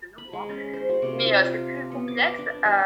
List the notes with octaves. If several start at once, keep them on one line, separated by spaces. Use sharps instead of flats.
B5
G#3
C#4
C5
F#4
C3
F4
B3
D6
D4
G3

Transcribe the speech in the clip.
de nouveau. Hein. Mais c'est plus complexe.